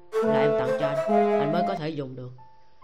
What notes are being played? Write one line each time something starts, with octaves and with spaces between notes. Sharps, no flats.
A4
A3 B4
C5
E5
E5
G#3 F5
E5
F5